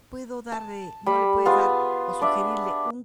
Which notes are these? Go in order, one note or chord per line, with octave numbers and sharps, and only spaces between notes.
A5
G3 B5
B3 F4 G#4 G#5
D4 D5 E5